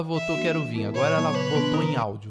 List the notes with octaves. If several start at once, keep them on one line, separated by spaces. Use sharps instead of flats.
E3 E5
A#3 D4 F#4
E3
B3 E4 A#4
A#2 C#5
F#3 B3
C#3 B4
E3 B3 D4
D3 A#4